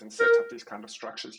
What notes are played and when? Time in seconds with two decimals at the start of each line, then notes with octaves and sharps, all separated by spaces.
0.20 A#4